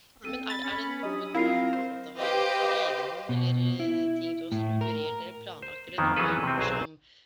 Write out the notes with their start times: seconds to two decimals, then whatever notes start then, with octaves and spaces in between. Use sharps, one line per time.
0.25 C4 A4 D#7
0.50 B5 A6
0.64 C#4 C#5 B5
1.03 F#3 D4 G4 D#5 D#6
1.35 F#3 C4 E4 F4 A#4 F5 B5 C7
1.73 C5
2.17 G4 B4 C5 D#5 F5
3.29 B2
3.80 E4
4.52 A2
4.81 A#4
5.62 C5
5.98 F2 D#3 A#3 B3
6.16 E3 F#3 C#4 G#4 A4 B4
6.43 C3 C4
6.58 B1 F#3 G#4 C5